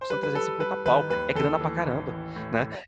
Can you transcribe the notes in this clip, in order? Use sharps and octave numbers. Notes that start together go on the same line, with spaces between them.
C5
G3 B4
B4
G3 A4
G3 B4
D#3 B4
D#2 B4
D#2 A4
E3
A1
E3
A2
A2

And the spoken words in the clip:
custando 350 pau. É grana pra caramba, né? É.